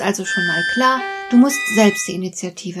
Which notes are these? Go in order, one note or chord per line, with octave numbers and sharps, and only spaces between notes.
G6 A6
G4
D#6 B6